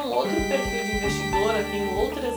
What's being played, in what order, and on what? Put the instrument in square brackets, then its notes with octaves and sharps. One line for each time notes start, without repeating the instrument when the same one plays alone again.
[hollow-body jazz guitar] G3 G#3 [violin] G5 B6
[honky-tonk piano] A5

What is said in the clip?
um outro perfil de investidora, tenho outras